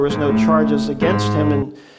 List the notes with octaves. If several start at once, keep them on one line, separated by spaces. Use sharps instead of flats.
G#2
A2
G#2